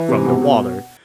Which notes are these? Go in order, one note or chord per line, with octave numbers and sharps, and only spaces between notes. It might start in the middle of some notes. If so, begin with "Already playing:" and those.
Already playing: E3
C3
B2
B2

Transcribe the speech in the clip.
from the water.